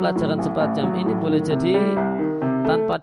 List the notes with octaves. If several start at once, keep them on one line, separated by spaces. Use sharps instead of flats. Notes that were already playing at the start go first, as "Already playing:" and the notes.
Already playing: F#3
A2
A1
A1
F#3
A2
D#3
C3
G3
C2
D#3
C3
A3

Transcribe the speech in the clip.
pelajaran semacam ini boleh jadi tanpa